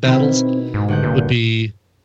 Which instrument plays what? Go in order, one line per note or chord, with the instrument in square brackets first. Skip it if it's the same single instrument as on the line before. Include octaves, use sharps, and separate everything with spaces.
[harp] B2 D#3 E4 [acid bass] C4
[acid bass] G#2
[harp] G1 F#5 G6
[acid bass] A#2